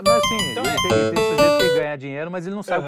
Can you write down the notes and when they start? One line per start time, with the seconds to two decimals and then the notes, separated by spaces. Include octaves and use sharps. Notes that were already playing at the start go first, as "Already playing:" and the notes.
0.06 D5
0.23 C6
0.39 B5
0.65 F5
0.78 C6
0.90 A2
1.16 A3
1.38 D4
1.60 B4